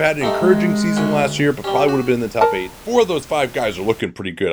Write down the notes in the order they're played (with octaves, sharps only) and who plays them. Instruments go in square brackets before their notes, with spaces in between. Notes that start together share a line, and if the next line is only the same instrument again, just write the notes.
[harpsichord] G2 A3 D#4
[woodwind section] G#3
[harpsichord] D2 C#4 F#5
[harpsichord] G3 C#4 [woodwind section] G4
[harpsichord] F#4
[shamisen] A#4 A5